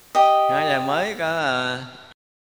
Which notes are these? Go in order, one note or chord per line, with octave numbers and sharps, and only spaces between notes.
G4 D#5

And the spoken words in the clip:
Nói giờ mới có uh,